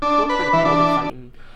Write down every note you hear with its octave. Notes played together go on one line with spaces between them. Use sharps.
D4
B4
E3
D4